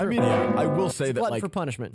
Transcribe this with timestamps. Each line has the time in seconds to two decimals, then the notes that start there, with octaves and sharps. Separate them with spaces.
0.18 G#1 B3
0.48 G#1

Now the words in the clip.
I mean, Yeah. I, I will say that like for punishment.